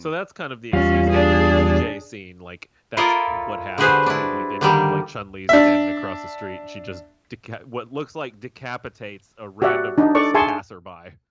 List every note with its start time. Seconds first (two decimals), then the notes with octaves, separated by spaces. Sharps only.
0.73 E2 G3 C#4 F4
1.10 D4 G#4
2.97 E4 F4 A4 A#4 D5 D#5
3.78 D3 G3 F#4 G#4 B4 C5
4.06 D4 E4
4.61 D3 D#3 G3 A#3
5.49 D4 E5
9.62 F#4 G4 D5 E5 F#5
9.98 D4 D#4
10.15 A4 D5 C#6
10.34 G#4 E5 G#5 A5 C6 C#6